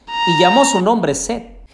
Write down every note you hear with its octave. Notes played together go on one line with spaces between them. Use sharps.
A#5